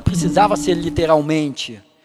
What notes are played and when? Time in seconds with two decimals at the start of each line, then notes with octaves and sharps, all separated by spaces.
0.07 F3
0.15 E3
0.22 D4